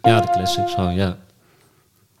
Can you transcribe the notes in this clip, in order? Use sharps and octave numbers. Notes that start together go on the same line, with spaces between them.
F4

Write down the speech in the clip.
Ja, de classics gewoon, ja.